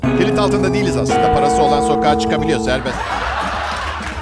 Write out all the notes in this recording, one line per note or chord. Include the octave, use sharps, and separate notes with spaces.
C3 B3 G#4
A2 A#4 F#5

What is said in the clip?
Kilit altında değiliz aslında. Parası olan sokağa çıkabiliyor serbest.